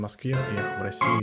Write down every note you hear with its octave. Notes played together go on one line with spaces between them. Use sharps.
A3 F4 C5
F#4
A2 F3 C#4 C6 C#6